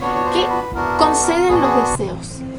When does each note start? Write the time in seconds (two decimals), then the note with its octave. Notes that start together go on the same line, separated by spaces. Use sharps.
0.01 B3 D4 F#4 C#5
0.15 C#5
0.25 C5
0.50 B4
0.74 B3 D4 F#4 A#4
0.99 A4
1.23 A#4
1.49 B3 D4 F#4 G#4
1.62 G#4